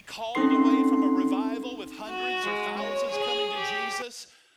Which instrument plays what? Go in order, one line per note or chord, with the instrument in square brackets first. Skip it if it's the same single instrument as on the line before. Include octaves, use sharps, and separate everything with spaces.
[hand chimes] C4 C#4 D#4 A4 C6 C7
[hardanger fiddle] F#4
G#3
C#5
G#4
G4